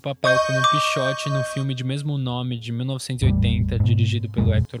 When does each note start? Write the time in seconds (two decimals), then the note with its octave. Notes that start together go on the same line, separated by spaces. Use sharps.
0.24 D#5 C#6 G6
0.64 D6
3.22 G#1 E2 A2 G3
3.80 G#2 B2
4.38 E1 F#2 A#2 G#3